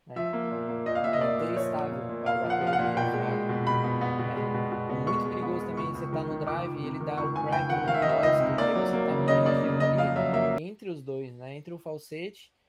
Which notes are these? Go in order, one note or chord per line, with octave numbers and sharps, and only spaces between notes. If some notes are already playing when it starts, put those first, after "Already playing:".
F3 E5
A#3
A#2
A#3
A#2 D#5
F5
A#2 E5
D#5
A#3 D5
A#2
F3 C#5
A#2
A#3
A#2
A#3 F5
F3
F#5
F3
F5
F#5
A#2
B2 G5
G#3
G#3
B2
B2 B5
B3
B3
B2
G#3
B2
B2
B3
G#3 C#6
G#3
B3
G#3
C#2 C#6
C#2
D#3
D#3
C#2 D6
C#2
C3
D#3
C#2 C#6
C#2 G#5
C#2 G5
D#3 F#5
D#3 F5
E5
D#5
D#3 E5
C#2 D#5
C3
A#3 D5
F#3
A#3
C#3
C#3 D#5
A#3 D5
C#3
C#3 D#5
F2 F5
F#3 E5
A#3 E5